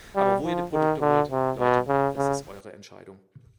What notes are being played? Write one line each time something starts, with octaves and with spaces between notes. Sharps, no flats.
G3
F3
D#3
D3
C3
B2
C#3
C#3